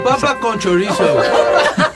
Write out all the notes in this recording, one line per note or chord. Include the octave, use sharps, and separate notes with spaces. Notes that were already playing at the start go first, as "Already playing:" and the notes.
Already playing: G4 C5
C5
A#4 D5
G4 C5
F4 A#4
D5
G4 C5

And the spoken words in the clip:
Papa con chorizo.